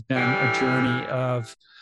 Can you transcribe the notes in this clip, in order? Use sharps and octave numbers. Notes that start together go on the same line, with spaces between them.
A2 D3 E3 G3